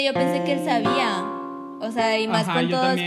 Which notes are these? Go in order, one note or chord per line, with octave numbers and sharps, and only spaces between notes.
F3
C#4 F4 G4 B4
A4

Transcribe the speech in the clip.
Yo pensé que él sabía. O sea, y más Ajá, con todo también.